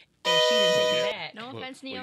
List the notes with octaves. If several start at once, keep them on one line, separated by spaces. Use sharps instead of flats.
B4 D#5